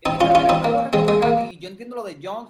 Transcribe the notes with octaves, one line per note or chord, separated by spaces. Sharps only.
C4 D#4
C#4 F4
C#4 F4
C4 D#4
A#3
G#3 C4
G#3
A#3